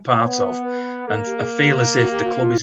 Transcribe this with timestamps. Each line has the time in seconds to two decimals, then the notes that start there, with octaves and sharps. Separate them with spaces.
0.19 B3 C#5
0.63 B4
1.07 A#3 A4
1.26 G4
1.37 G#4
1.60 G#4
1.66 G4
1.96 F#4
2.10 G4
2.24 F#4
2.41 F4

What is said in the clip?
part of, and I feel as if the club is